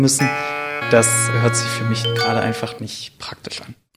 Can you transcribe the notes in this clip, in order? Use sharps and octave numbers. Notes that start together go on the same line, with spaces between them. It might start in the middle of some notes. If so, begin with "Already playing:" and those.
D3 G#5 A6 B6
A#2 C#4
A#4
F#5 D6 F#6